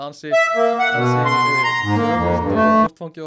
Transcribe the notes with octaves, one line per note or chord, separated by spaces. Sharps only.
E5
A#3
F#5
B2
C6
A#5
G#2
A#3
F2
G2
A3